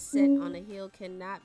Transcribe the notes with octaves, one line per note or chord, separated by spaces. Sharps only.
C#4